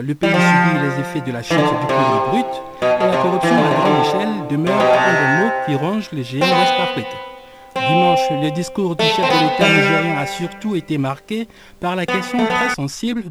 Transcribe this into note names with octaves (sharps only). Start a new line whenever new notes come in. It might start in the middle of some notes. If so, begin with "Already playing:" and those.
G3
F3
E3
D3
C3
B2
B2
C3
E3
D3
C3
D3
C3
B2
C3
C4
B3
C4
A3
C4
B3
G3
B3
A3
B3